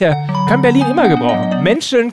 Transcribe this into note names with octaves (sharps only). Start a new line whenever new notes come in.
D3 F#5
F#3
B5
D3
D3
B3 G#5
D4
F#5
B3
D#5
F#3
D#5
B3 D5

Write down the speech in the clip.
ja, kann Berlin immer gebrauchen. Menscheln